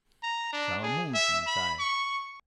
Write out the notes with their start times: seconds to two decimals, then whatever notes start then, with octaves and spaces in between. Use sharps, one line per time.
0.23 A#5
0.53 D4
0.83 G#4
1.14 E5
1.47 B5
1.79 C#6